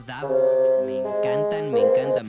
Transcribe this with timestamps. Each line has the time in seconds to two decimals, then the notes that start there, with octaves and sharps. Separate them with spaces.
0.22 C#3
0.29 C3
1.04 G#3
1.73 A#3
1.78 C4
2.03 G#3